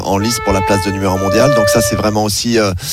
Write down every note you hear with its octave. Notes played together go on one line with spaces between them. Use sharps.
A4
D5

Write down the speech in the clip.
en lice pour la place de numéro mondial. Donc ça c'est vraiment aussi